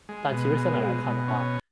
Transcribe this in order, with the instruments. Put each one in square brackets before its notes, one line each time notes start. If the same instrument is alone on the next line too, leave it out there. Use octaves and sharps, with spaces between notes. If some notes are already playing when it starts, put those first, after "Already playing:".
[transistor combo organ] G#3
B2
G#3
B2
B2
C#4